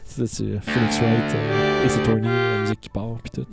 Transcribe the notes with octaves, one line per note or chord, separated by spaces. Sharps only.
D2
G4 D5
F4 G4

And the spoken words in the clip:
c'est c'est Phoenix Wright, euh, Ace Attorney, là, la musique qui part, puis tout.